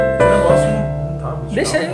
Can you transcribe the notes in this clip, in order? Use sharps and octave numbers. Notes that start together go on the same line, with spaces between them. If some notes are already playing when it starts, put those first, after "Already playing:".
Already playing: C2 A3 A4 C5 E5
C2 B4 D5
D3 C5 E5
D3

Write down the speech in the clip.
tinha um negócio no, no tablet. Deixa calma.